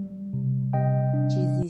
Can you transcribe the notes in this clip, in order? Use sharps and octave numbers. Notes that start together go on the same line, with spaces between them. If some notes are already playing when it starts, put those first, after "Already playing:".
Already playing: G3
C3
C3 D#5 G5
D4